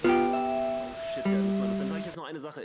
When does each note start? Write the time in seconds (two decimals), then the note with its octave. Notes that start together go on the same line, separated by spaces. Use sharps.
0.04 B3 F4 G4
0.33 E5
1.25 G3